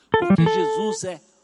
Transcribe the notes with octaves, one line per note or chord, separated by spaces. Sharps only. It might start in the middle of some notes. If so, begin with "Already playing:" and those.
A4
F4
G3
E3
A4